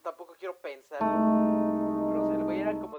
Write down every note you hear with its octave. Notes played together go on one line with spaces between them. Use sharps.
C2 G#3 A3 D#4